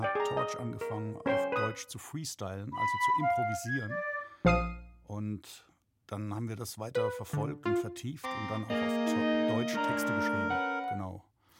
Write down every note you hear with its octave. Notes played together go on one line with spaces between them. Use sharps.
D5 G5
G#4 A#5
D#5
A#4
C#4 C5 G5 C6
B4 D#6
B5
F5
G#6
D5
A#1 F3 F5 D#6 C7 D#7
B4
D3
F4
C4 A#5 C6 D6
A#3 G#4 D#5
D#4
A2 D4 A#4 A#5
C#4 B4 F#5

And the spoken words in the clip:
hat Torch angefangen, auf Deutsch zu freestylen, also zu improvisieren. Und dann haben wir das weiter verfolgt und vertieft und dann auch auf Deutsch Texte geschrieben. Genau.